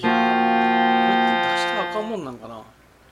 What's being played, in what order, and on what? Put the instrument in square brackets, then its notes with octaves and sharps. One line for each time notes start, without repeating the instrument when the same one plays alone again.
[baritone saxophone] F3 [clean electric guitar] A#3 F#4 [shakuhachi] G5